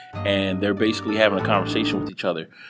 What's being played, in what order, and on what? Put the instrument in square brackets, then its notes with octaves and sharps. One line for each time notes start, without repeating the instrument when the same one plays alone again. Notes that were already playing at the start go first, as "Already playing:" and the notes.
Already playing: [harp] F#5
G2 F#3 A#3 D#5
D5
A#4
A4
G4
A1 A2 A3 C4 F#4
D4
D#4
D#4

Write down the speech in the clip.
and they're basically having a conversation with each other.